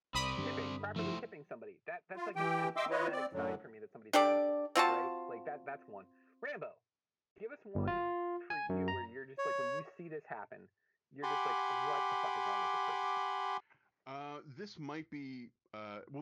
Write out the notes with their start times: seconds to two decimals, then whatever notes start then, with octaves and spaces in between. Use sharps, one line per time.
0.15 C2 C4 D5 B5 D#6
0.37 G2 D3 G3
0.96 F3 A3 E4 C5
2.16 F4
2.36 E3 G4 G5
2.76 D#5 E5 G5 C6 D6 E6
2.90 E4 F4 B4 C#5 D#5
3.12 C4 D5
3.33 F#2 A2 D3 F#3
4.13 D4 G4 A4 D5
4.75 C4 F4 F#4 A5
7.75 G1
7.87 F4
8.50 G#5
8.69 F#2
8.88 A#5
9.38 C#5
11.23 G4 F#5 G#5 B5 C6 D6